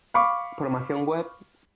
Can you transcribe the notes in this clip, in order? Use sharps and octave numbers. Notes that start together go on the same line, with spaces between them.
F5 B5 C#6 D6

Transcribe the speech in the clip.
programación web,